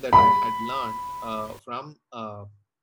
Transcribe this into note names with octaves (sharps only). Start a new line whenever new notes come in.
B5